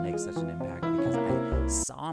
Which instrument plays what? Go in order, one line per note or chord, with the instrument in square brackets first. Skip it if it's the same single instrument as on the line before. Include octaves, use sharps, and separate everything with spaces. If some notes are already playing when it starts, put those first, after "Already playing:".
Already playing: [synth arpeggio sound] E3 [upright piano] F4
[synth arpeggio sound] G#3
E3
C3
[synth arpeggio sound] E3 [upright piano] E4
[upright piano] C#4
[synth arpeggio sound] C3
[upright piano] A#3
[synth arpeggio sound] C3
C2